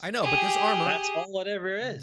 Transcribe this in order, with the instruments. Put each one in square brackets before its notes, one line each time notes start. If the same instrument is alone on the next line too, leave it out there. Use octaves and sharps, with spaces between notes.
[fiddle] G4 G#4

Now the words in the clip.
I know, but this armor, That's all it ever is.